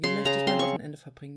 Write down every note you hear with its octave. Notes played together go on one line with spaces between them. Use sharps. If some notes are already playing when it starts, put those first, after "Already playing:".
C#3 C6
C#3 A#5
C4 C6
C#6